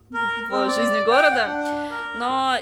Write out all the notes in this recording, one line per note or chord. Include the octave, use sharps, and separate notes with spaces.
A#4
C4
D5
G5
F#5
D4
A#4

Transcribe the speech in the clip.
в жизни города. Но